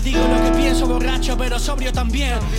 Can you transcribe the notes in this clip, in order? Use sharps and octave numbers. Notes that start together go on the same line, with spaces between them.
B2 A3 E4 D5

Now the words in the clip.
Digo lo que pienso, borracho, pero sobrio también.